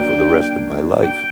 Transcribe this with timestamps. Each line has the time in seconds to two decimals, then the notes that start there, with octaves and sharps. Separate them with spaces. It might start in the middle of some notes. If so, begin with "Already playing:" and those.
Already playing: F#3 A#3 D4 G5
1.03 G5